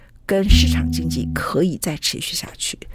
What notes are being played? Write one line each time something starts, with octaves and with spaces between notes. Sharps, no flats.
D#2 B3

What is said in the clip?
跟市场经济可以再持续下去。